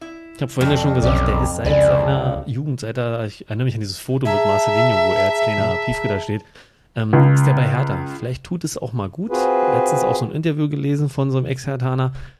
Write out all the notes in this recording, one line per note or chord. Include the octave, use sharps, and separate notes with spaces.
E4
F2 A3 D4
B1 C3 C#4 D5
C#2 E4 D5 G#5
G#4 E5 A5 A#5
C#2
C4 F4 F#4 G#4 B4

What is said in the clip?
ich habe vorhin ja schon gesagt, der ist seit seiner Jugend, seit er, ich erinnere mich an dieses Foto mit Marcelinho, wo er als kleiner mhm. Piefke da steht, ähm, ist der bei Hertha. Vielleicht tut es auch mal gut. Letztens auch so ein Interview gelesen von so einem Ex-Hertaner,